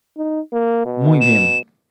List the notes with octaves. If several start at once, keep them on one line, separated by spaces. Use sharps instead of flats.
D#4
A#3
B2
E7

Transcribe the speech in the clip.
Muy bien.